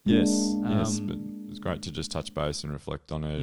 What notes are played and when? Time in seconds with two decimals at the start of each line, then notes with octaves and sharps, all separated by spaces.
0.06 G#3 A#3 D4